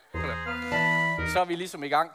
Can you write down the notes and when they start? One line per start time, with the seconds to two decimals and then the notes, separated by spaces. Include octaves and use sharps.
0.14 E2 G#4 C5 A#5
0.46 B3 B4 F5 F6
0.72 E3 D5 A5 B5
1.18 E2 D#4 A#4 D#5